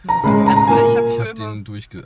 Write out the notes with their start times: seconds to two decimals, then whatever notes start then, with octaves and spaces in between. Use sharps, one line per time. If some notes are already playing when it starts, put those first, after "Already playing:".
0.09 A#5
0.24 C#3 G#3 B5
0.46 A#5
0.56 A#5
0.68 A#2 A#3 G#5